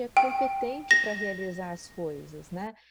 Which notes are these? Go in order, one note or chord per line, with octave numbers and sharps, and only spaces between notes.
G5
A#6